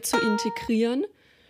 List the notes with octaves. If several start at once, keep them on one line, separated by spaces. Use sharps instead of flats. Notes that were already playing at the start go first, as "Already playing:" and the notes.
A#4